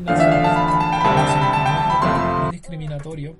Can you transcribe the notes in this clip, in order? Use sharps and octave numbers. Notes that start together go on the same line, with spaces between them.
E2 D3 F3 A3 F5
E5
F5
A5
B5
B5
A5
G5
B5
D2 C3 G3 A5
G5
A5
B5
A5
G5
A5
B5
F2 C3 F3 A3 C6